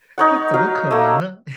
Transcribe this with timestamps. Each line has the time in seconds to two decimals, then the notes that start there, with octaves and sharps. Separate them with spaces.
0.18 D#4 C#5 F#5
0.54 F#3 F5
0.91 A3 A#3